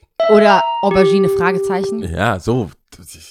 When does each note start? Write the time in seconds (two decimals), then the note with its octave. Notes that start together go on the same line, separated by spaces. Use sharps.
0.20 E5
0.50 A#5
0.91 G4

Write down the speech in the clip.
Oder Aubergine, Fragezeichen. ja, so,